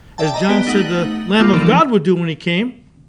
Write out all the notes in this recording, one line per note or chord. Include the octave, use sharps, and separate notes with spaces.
D5 E5 G5 A5
D#5 A#5
B3 G4
A3 D#4 F#5 D#6 F#7
G3 A#3 F4
E3 F3 D4 D#4 A4